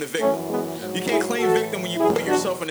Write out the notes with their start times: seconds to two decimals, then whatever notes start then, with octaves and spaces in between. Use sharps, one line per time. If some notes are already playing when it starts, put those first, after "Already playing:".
0.20 F#2 E3 A3 C#4
0.49 G#3 B3
0.79 G#2 F#3
1.08 E4 G#4
1.38 A2 E3 F#4 A4
1.96 E2 B2 F#3 E4 G#4
2.26 D4 F#4